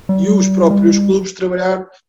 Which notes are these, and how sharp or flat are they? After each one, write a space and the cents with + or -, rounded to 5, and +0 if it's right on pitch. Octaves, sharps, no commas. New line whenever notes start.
G3 -40
G3 +40